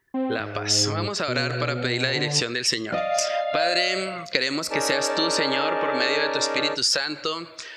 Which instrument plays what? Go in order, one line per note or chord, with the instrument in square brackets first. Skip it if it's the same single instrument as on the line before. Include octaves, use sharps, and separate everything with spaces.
[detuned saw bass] C4
G#2
B2
D3
[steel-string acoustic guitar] D5 D#5 [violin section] F5
[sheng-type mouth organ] C#4 D#4 G#4 A#4 D5 A5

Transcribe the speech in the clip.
la paz. Vamos a orar para pedir la dirección del Señor. Padre, queremos que seas tú, Señor, por medio de tu Espíritu Santo,